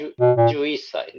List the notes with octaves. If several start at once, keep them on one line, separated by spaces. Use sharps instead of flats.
B2
A#2